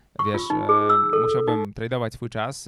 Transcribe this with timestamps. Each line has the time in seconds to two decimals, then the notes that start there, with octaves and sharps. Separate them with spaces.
0.19 C#6
0.34 F4
0.50 D#4
0.69 G#4
0.90 E6
1.13 A4
1.48 D#4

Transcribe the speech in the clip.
wiesz, e, musiałbym tradować swój czas.